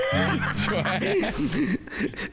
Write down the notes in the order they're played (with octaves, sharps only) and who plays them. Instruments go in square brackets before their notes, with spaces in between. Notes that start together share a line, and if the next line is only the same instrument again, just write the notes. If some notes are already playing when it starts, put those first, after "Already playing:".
[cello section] F#2 [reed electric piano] D3
[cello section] G2 [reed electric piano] G#3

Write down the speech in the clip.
Cioè?